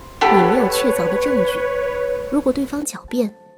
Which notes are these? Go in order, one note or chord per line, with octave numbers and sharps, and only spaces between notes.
B3 G4 A4 B4 C#5